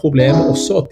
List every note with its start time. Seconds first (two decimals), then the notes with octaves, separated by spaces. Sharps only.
0.19 D4
0.24 C4
0.28 E4
0.33 G#4